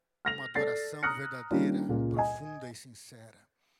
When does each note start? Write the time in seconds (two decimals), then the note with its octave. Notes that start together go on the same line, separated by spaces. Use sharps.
0.25 F6 A#6 F7
0.55 A4 D5 A6 C7
1.03 A#5 D#6 F6 F#6 A#6 C#7
1.51 D#3 G3 A#3 C#4 D4 F4
1.89 C#2 A#2
2.16 D#5 G#5